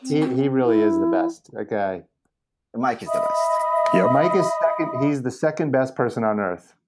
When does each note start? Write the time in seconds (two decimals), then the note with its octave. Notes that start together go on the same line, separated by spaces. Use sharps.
0.01 C4
0.64 E4
3.07 D#5 E5 B5 D#6